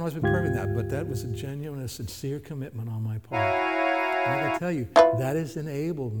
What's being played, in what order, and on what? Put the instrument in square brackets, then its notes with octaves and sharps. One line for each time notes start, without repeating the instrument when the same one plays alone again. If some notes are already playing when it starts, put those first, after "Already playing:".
[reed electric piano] D2 G#2 F4 G4 G#6
[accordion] E4 F#4 C#5 F5 G#5 A#5
[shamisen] E4 F4 B4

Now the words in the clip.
always been perfect in that, but that was a genuine, a sincere commitment on my part. And I got to tell you, that has enabled